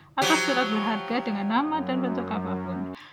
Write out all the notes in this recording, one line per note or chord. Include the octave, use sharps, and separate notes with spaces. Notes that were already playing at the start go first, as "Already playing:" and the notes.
F3 F#3 G4
F#2